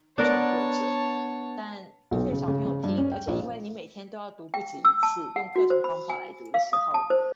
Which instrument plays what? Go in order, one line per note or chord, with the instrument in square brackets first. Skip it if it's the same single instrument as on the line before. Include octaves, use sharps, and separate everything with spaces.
[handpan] B3 [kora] D4 A#4 D5 [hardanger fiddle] C#5 A5
[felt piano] B1
C#3
C#3
C#3
G2
C#4
G5
A#1
[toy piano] G5
E6
A5
F#5
F#4
C5
B5
G#5
F5
D#6
A5
C5